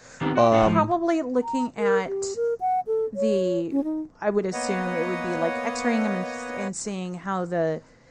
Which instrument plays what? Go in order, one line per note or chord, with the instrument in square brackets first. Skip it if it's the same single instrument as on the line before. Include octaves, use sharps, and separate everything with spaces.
[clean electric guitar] D#3 B3 C4 D#4 G4
F#4 G5
G#2 D4 G#4 A4 E5 F#5
F3
[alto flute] A#5
A#4
G4
A#4
F#5
A4
C#5
C#4
D#4
[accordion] A#3 B3 B4 C#5 D#5 F#5